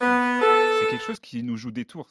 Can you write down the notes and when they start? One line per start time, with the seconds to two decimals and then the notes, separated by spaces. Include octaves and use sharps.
0.01 B3
0.42 A4